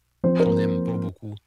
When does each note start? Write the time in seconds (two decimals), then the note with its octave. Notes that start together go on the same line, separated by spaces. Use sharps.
0.23 F3 C4 C5
0.40 A#4
0.48 A#3